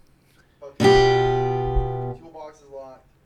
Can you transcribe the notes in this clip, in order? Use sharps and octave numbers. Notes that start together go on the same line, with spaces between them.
B2 B3 F4 G4